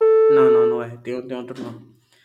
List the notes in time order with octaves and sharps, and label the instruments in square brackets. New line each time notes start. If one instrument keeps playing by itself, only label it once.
[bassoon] A4